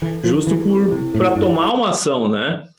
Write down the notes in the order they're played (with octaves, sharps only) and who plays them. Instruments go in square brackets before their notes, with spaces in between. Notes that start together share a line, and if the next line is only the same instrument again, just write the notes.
[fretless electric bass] E3 [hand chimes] A4
[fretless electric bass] F3 [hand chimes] E4
[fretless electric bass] E3 [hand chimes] A4
[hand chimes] C4
[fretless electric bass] C3 [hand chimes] E4
[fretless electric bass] A2 [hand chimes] A4
[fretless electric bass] G2 [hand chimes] E4